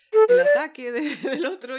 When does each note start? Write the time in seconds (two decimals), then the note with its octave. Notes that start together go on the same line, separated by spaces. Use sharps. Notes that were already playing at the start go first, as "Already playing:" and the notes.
0.14 A4
0.29 B4
0.38 C5
0.44 D5